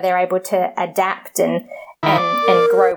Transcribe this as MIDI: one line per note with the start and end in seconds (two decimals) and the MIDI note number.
2.03 2.17 51
2.03 2.17 64
2.18 2.66 74
2.43 2.87 70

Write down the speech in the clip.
they're able to adapt and, and, and grow